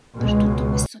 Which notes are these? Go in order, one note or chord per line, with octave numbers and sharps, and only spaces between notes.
C#2 B2 G#3